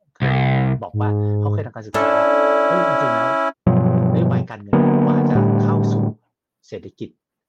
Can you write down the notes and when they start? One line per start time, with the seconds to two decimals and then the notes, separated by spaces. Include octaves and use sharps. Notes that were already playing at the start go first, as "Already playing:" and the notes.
0.22 C2
0.93 G#2
1.94 C#4 D4 E4 A4
3.67 G2 B2 F3 F#3
4.73 D3 F#3 A#3 B3
5.35 A2 D3 G3